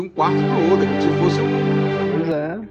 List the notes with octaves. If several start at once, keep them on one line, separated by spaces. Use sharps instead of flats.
G2 D3 G4
G2 D3
E3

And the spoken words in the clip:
um quarto pro outro. É como se fosse um. Pois é.